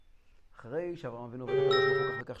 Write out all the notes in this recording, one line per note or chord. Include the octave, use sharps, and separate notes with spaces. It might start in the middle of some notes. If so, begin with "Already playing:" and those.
C#3 G4
E6 A#6